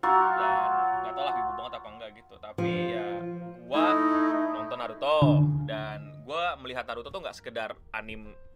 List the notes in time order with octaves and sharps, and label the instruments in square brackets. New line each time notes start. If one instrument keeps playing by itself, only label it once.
[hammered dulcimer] F#3 F4
[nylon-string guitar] F3
[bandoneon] A3 E4 [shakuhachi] D#4
[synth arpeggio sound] D3